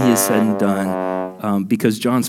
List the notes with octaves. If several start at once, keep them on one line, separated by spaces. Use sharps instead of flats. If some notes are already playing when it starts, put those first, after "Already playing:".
Already playing: G2
G2
F#2